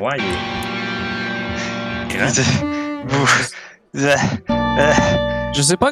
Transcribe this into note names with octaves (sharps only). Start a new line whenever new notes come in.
A#2 F#3 G3 G5
D4
B2
B1 A#3 D4 D5